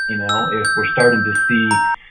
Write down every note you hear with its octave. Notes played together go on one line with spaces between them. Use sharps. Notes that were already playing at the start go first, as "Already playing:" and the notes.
Already playing: G6
E6
G6
G6
G6
A#5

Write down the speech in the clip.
You know, if we're starting to see